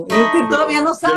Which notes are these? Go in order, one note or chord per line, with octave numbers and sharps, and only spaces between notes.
A3 D#4 D#5 E5 B5